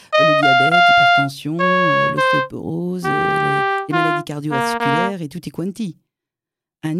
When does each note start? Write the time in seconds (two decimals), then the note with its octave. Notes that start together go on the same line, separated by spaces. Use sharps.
0.13 D#5
0.43 F5
0.72 F5
1.60 C#5
2.18 C5
3.05 G4
3.93 F4
4.51 A#3
4.80 A#3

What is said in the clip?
le diabète, l'hypertension, euh, l'ostéoporose, euh, les, les, maladies cardiovasculaires et tout est quanti. Un